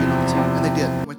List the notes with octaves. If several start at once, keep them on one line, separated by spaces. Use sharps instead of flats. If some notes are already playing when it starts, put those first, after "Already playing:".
Already playing: E2 C3 F3 C4 E4
E2 C3 F3